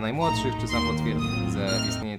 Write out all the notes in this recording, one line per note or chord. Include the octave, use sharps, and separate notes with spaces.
A#1 A2 A3 D#4 A#5
D#2 D#3 A#3 C6
A#1 A2 F#3 C4 F4 D#6
A2 A3 C4 D#4 F6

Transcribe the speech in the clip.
najmłodszych, czy sam potwierdzę istnienie